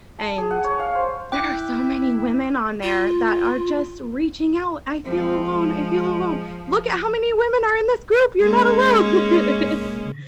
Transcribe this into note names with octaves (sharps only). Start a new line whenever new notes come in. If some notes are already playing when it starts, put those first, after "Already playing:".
A5
G#4
F#5
C#5
F5
C5
E4 G5 D6 F#6 B6
F4
F3 G#3 A#3 C4
G#3
G#3 A#3 C#4